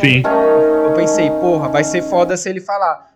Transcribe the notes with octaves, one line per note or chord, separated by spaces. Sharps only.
D#3 A3 C#4 D#4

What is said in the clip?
Sim. Eu pensei, porra, vai ser foda se ele falar.